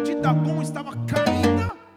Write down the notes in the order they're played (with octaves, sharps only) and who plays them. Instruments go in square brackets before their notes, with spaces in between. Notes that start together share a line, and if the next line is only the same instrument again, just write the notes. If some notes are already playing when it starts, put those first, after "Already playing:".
Already playing: [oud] A#3 D4
[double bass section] D#3
A#2
[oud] D4
[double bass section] F#2 [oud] B3 D#4
[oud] A#3 D4